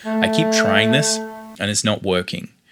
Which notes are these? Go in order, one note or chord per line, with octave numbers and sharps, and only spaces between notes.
A3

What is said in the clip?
I keep trying this and it's not working.